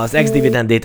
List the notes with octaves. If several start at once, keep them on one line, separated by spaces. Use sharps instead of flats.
A3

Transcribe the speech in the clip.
az ex-dividendét